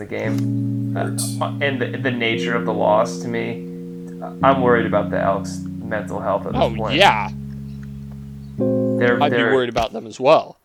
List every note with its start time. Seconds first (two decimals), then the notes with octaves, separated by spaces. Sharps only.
0.25 A#2 G#3 C#4
2.33 F3 C4 F4 A#4
4.41 F#2 D#3 F#3 C#4
6.49 C#2 C#3 G#3
8.58 A#2 G#3 C4 F#4 C5